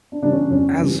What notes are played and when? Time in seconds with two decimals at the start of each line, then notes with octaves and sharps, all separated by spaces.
0.12 D4
0.22 C#3 E3 G3 D4
0.31 C#4
0.50 F2 C#4
0.80 C#3 E3 G3